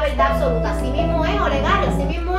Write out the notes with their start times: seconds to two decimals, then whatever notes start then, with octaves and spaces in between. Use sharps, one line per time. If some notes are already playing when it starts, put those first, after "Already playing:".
0.11 B3
0.19 E5
0.28 E2
0.46 E3
0.64 D4
0.81 A2
0.98 E2 E5
1.15 D3
1.33 E1
1.51 A2
1.68 F#3
1.86 A1